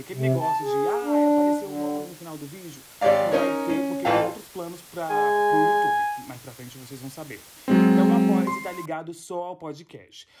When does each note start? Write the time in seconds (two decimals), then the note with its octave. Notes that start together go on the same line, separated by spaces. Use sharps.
0.13 C3
0.40 A5
0.62 G#4
1.03 D4
1.62 D3
3.01 G#1 G4 C#5 D5 F5
3.32 C#4 D#4 A#4 C#5
3.69 C#4
4.05 A1 E3 F4 A4 F5 G5
5.10 G#3 G#5
7.68 F#3 G#3 C4
8.47 C6